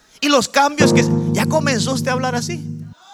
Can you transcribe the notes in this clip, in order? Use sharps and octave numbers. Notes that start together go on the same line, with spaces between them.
G#2 D#3 F3 A#3